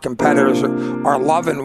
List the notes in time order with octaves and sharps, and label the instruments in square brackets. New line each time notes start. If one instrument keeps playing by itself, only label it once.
[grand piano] C3 F3 A#3 D4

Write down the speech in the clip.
competitors are, are loving